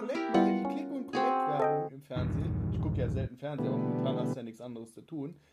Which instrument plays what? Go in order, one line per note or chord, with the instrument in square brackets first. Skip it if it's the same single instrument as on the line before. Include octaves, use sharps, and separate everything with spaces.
[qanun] E4 G4 A#4
[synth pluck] G3 B3 E4 [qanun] F4 F#5
[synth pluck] C#4
[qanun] C4 F#4 G#4
[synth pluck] A4 D#5 G5
[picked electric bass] A#1 E2 G2 D#3
[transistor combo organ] B2 D3 E3 G3 A3 B3